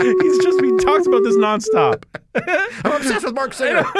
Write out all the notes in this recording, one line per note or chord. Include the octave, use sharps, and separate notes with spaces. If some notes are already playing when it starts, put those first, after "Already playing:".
Already playing: F#4
G4
F4
F#4
G4
G4
A4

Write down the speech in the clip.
he's just, he talks about this nonstop. I'm obsessed with Marc Singer.